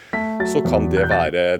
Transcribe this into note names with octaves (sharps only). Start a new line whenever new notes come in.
A3 B6
F#3 A6
E2
B2 F#6
G6
A6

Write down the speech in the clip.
så kan det være